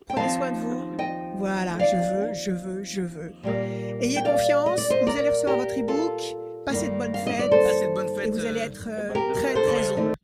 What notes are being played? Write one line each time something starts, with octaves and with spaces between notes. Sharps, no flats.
G5
D#2 D3 F3 C4 D#4 F5 A5
D#5 G5
D5 F5
A#2 G3 A#3
G5
D5 F5
D#5
D5
C5 D#5
A#4 D5
G4 A#4
F4 A4
G2 D#3 A#3
F5
D#5
D5
A4 C5
G4 A#4
A4 C5
D3 A3 D#4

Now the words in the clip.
Prenez soin de vous. Merci beaucoup. Voilà, Merci je veux, beaucoup. je veux, je veux. Ayez confiance. Vous allez recevoir votre e-book. Passez de bonnes fêtes. Passez de bonnes fêtes. et vous allez euh, être euh, Eh ben, de très même, très Florian. heureux.